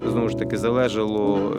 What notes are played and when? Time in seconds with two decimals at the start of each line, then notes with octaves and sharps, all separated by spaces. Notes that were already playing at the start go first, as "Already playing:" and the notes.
Already playing: C#2 B2 F#3 C#4 E4
1.23 D3 A3 D4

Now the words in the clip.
Знову ж таки, залежало